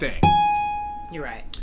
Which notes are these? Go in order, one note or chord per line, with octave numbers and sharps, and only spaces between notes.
G#5